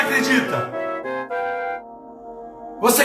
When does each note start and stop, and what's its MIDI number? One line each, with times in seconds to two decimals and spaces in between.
0.05 0.44 42
0.05 0.44 45
0.05 0.44 51
0.05 0.44 58
0.05 0.44 61
0.05 0.44 69
0.46 0.64 47
0.46 0.64 73
0.46 0.64 88
0.73 0.99 54
0.73 0.99 64
0.73 0.99 73
0.73 0.99 76
1.04 1.22 48
1.04 1.22 72
1.04 1.22 80
1.31 1.76 71
1.31 1.76 77
1.31 1.76 79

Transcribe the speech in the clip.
acredita? Você